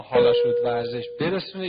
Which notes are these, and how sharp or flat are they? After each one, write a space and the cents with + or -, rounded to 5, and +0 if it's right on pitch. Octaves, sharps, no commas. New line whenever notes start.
B4 -45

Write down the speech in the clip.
حالا شد ورزش برسونه